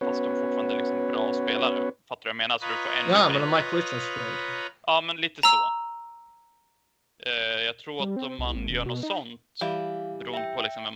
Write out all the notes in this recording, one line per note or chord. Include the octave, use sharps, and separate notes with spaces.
B3 C#4 F#4 B4 C#5
F4 B4 C#5 D#5 A#5 B5
A#5 E6
G3
C4
C2
G#1
D#1
B2
D#4
E3 G3 F5
E5 G5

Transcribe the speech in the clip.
fast de fortfarande är liksom bra spelare. Fattar du vad jag menar? Så du får ännu Ja, men en Mike Richards trade. Ja, men lite så. Eh, jag tror att om man gör något sånt, beroende på liksom vem